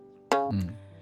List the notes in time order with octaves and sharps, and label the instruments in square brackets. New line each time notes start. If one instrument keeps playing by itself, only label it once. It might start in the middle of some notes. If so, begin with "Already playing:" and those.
[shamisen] C#3 C#4